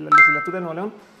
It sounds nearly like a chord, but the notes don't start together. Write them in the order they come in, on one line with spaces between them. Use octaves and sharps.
E6 G6 C7